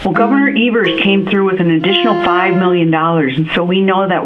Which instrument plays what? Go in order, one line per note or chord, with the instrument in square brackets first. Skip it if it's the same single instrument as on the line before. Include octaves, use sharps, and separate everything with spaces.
[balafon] G#3 E4 G#4
E4 A#4 C5
[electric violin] F4